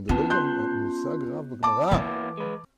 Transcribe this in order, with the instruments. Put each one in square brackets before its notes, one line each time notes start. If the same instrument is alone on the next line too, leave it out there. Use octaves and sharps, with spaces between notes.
[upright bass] B3 [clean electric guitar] C#4 F4 A5
[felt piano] C6 F#6 G6
A5 D6
[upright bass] E3 [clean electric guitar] A#3 B3 E4
[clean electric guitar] G#3 B4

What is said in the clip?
מדבר גם, המושג רב בגמרא,